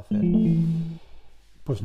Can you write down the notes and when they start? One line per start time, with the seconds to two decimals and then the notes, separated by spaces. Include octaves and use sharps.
0.11 G#3
0.23 F3
0.34 A3
0.45 E3